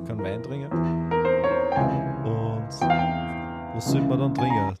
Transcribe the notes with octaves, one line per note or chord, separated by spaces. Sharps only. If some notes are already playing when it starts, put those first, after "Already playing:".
Already playing: F2 E3
A#4
E2 E3
A#4
C5
C#5
C5
G5
C#2 C3 E3 G#5
E2 E3 G5
F5
G5
C#2 C#3 E3
G#5
A#5